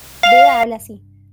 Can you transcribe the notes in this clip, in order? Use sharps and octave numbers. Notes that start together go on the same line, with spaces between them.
F5